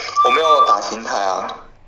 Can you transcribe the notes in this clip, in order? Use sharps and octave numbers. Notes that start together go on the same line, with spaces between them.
D6